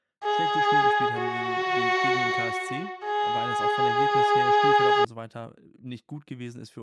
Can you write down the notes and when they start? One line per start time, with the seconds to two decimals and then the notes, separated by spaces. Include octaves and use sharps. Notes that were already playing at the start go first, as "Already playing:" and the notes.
0.24 G#4
1.18 F#4
3.05 G#4